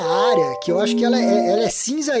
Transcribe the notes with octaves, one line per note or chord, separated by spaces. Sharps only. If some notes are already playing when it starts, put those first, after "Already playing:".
B4 G5 C6
D5
A#3 G#4
F4 D5 D#5 F5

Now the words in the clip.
área que eu acho que ela é, ela é cinza